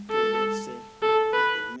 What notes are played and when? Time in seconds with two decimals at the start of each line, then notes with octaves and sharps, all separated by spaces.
0.10 A4
1.02 A4
1.33 B4